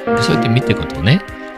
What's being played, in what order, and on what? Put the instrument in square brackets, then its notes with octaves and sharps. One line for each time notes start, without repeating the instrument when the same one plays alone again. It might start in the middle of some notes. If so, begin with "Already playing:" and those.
[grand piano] A#3
A#2
A#3